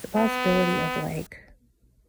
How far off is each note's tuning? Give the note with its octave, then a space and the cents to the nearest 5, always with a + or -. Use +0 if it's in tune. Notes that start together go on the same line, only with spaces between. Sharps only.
B3 +35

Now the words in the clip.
The possibility of like